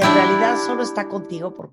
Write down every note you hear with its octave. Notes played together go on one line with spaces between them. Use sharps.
D4 E4 G4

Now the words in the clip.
en realidad solo está contigo por